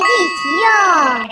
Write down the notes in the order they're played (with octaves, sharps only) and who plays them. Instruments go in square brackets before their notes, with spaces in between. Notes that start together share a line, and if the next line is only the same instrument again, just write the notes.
[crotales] C#6 D#6 B6